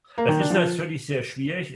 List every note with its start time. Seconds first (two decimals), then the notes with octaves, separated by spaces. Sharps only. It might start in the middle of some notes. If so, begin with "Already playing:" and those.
0.18 A#3
0.29 D#3
0.39 D4
0.50 F3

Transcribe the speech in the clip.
das ist natürlich sehr schwierig.